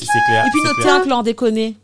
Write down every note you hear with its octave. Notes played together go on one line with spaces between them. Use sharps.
G#5
D6
F#4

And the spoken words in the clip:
c'est- C'est clair. Et puis nos clair. terrains que l'on déconne.